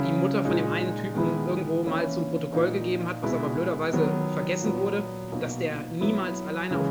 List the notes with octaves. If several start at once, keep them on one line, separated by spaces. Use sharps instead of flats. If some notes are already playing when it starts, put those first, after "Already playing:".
Already playing: C#3 F#3 C#4 E4
A#2 G#3 D#4
D#3 G#3 B3 E4
E3 A#3 C#4 E4
A#2 A#3 D#4
B2 G#3 B3 E4
D#3 F#3 B3
A#2 F#3 B3
B2 A#3 D#4
F#3 B3 E4
C#3 E3 G#3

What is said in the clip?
die Mutter von dem einen Typen irgendwo mal zum Protokoll gegeben hat, was aber blöderweise vergessen wurde, dass der niemals alleine auf